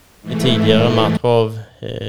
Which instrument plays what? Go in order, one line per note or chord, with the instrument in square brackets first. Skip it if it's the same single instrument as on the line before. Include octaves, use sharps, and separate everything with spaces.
[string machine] G#2 E3 A3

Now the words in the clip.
i tidigare matcher av,